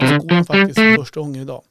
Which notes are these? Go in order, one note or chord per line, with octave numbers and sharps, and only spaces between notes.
C3
D3
F3
G3
A3